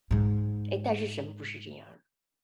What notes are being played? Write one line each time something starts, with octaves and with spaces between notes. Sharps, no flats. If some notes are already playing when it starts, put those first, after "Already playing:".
G#2 G#3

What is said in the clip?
哎，但是神不是这样的，